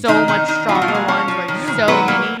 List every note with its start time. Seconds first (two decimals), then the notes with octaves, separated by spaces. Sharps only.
0.08 D#3 D#4
0.28 D#3 D#4
0.48 D#3 D#4
0.69 F3 F#3 F4
0.75 F#4
0.82 F3 F4
0.88 A#3
0.95 G#3 G#4
1.08 F3 C#4 C#5
1.28 F3
1.48 D#3
1.68 D#3
1.88 F#3 B3 B4
2.08 A#3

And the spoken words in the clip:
So much stronger ones, like Yeah. so many.